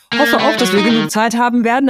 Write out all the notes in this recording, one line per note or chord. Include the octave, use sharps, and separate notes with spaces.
A#3
A3
F#3
D#4
D#3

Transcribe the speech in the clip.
hoffe auch, dass wir genug Zeit haben werden.